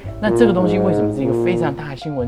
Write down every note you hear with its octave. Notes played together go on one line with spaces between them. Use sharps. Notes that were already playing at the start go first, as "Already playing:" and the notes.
A#2
G#2
A#2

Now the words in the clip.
那这个东西为什么是一个非常大的新闻？